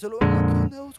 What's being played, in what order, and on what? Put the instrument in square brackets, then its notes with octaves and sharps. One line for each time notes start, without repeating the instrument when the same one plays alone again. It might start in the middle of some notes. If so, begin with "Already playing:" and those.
[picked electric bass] F2 A#2 D3 G#3